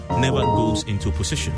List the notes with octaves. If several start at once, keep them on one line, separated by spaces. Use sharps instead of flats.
F2 A#5
G#3
A#5
D#3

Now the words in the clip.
never goes into opposition.